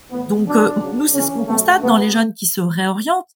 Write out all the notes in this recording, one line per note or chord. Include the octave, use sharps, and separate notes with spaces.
A2 E3 B3
B2 F#3 D4
C#3 F#3
C#3 E3 C#4
B2 F#3 A3
C#3 F#3 B3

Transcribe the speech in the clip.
Donc, euh, nous, c'est ce qu'on constate dans les jeunes qui se réorientent.